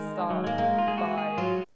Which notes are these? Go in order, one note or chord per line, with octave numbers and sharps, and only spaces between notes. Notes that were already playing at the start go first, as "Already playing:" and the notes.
Already playing: D#3 G#3
F#3
G#3 A#3
G#3 A#3
F4
G#4
F#4
G#4
F#3 F4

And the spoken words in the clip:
start by